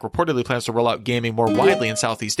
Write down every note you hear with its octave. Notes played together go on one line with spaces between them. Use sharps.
D#4
B3
G4
D#5